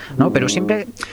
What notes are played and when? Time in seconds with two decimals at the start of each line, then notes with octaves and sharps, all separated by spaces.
0.17 C3
0.28 G#2
0.38 G2
0.49 G#2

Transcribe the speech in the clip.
¿no? Pero siempre